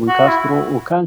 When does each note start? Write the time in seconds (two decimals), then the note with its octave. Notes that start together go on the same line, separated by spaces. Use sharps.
0.08 F#4
0.28 E4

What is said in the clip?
من كاسترو وكان